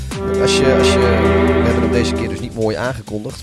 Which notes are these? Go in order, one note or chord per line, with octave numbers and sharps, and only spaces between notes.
E2 G3